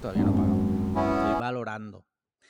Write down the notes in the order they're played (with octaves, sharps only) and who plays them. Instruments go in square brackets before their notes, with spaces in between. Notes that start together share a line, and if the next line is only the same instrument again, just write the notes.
[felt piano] G#1 F#2
[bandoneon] B3 C#4 E4